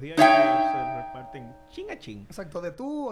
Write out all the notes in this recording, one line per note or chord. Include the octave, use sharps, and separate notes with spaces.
D#4 C#5 E5 G5